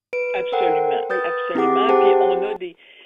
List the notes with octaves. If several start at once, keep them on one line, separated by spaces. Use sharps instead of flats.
B4 D7
A4 A#4 C5 F#5 G5
B4 D#6 G6 A6
C4 E4 G4 G#4 F#5 D6
G4 G#4 C5 F#5 G5 A5